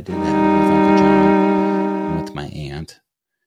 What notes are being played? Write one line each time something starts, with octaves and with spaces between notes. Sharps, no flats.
G3 D#4